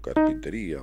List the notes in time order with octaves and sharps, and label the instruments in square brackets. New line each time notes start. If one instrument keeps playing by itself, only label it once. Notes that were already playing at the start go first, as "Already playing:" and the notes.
[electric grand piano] D#4